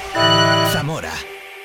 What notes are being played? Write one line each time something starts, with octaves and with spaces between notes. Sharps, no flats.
A2 D3 E3 E4 G4 D5 D#5 F#6